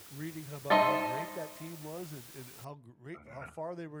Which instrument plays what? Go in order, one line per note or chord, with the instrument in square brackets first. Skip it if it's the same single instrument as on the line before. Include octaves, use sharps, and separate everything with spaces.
[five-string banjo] D#4 C5 D#5 E5 A5